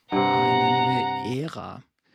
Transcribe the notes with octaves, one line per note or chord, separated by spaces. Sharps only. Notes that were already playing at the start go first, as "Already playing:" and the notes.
G2 C3 F#5 A#5